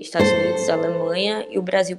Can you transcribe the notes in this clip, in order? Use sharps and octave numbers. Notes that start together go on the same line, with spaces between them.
A4 C5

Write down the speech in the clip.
Estados Unidos, Alemanha e o Brasil